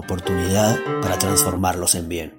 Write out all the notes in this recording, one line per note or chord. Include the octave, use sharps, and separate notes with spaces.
G3
C4 G4 A#4
G3
C4 G4 A#4
D3
F#3 C4
D3